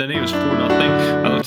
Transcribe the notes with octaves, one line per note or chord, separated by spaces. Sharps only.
F#2 E4
D4
A3 E4
D4 F#4
D3
A3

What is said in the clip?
inning, it was four nothing. I looked